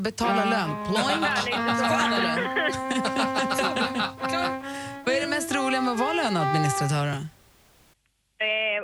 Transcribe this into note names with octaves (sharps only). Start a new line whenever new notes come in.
G3
G#3
A#3
C4
C4
C#4
E4
G4
G#4
G4